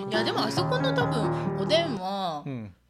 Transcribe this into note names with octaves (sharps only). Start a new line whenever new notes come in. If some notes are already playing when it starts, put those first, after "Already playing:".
Already playing: G3
A#2
C#3
D#2
C#4
D#2
A#2
G3
A#2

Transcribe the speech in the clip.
いや、でもあそこの多分、おでんは、 응.